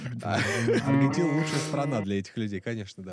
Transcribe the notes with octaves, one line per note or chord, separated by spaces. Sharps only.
G#2
A#2
C#3
D#3
D#3